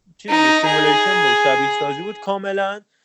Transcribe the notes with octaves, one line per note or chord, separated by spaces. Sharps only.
D#4
G#4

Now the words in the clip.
چیز بودش simulation بود شبیه سازی بود کاملا